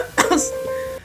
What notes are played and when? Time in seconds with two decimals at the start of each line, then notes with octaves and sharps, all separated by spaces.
0.17 C5
0.24 A#4
0.38 C5
0.52 C5
0.67 C5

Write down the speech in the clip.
s-